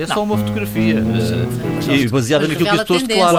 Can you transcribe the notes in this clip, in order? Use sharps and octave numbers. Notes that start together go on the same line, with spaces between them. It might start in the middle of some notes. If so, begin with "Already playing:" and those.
G#2
A2
A#2
B2
D3 E3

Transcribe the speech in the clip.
É não. só uma fotografia. Uh, e baseada naquilo que as pessoas declaram.